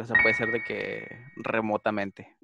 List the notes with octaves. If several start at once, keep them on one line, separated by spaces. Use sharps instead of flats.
A#6 C#7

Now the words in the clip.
o sea, puede ser de que remotamente.